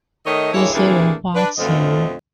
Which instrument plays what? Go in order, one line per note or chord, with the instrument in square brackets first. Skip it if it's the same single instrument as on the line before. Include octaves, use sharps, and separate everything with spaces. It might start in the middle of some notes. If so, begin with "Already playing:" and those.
[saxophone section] D#3 A3 C#5 D#5
G2 G#3 A#3 E4 C#5
C3 E3 A3 A#3 D4 G#4
D4 B4
F2 B2 D3 F3 A3 D#5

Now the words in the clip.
一些人花钱，